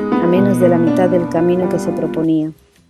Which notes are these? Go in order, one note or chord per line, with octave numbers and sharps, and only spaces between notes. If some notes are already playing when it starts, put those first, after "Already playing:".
Already playing: G#3 B3 D#4
B3
B2
A#3
D4
D4
F4
G3
F4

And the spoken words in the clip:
a menos de la mitad del camino que se proponía.